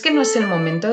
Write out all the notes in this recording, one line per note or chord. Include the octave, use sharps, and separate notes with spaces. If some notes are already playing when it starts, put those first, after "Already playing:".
A4
D5